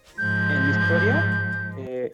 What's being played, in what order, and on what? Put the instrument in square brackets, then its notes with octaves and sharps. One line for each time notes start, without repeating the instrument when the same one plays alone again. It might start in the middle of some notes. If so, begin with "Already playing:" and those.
[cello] G#2 F3 [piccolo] G6